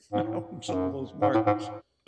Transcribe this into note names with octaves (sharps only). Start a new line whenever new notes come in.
G#2
A2
G#2
F#2
G#2
A2
G#2